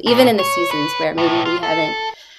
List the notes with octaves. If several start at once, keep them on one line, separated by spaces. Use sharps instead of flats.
G2 A#2
C#5
B4
B1 A2
F4
A4